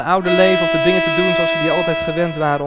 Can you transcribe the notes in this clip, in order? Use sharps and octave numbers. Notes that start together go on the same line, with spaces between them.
E4 E5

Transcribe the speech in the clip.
oude leven of de dingen te doen zoals ze die altijd gewend waren